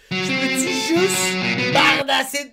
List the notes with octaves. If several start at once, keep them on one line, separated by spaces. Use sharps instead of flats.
F#3
C4
A4
F#3
F#3
A#2
B3
D#3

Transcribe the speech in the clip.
Je peux-tu juste bardasser?